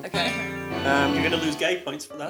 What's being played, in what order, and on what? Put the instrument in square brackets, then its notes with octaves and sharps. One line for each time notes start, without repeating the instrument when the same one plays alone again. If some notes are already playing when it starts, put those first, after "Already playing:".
[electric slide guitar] F2 D3 [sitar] G3
[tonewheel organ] F#2 F3 E4 [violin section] A3 B3 F#6